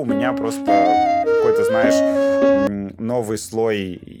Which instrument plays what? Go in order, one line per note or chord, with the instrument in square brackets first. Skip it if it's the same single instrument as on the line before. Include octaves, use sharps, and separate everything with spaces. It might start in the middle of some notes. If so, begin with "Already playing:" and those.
[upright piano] C#4
[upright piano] D#4 [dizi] F5
[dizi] F#5
F5
A#4
A4
A#4
C5
[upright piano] C#4 [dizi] D#5
[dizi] D#5
C#5
[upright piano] C#4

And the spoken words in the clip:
у меня просто какой-то, знаешь, новый слой